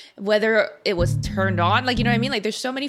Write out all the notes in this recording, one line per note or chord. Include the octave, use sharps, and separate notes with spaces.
A2 D3
G#2
C3 G#3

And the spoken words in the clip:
whether it was turned on like you know what i mean like there's so many